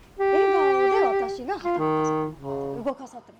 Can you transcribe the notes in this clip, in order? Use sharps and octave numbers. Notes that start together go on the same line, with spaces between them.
G4
F4
D#3
C#3